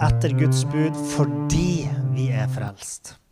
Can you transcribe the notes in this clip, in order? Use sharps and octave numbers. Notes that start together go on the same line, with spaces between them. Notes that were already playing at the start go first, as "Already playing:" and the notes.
Already playing: A#2
C3
D3
C3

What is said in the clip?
etter Guds bud fordi vi er frelst.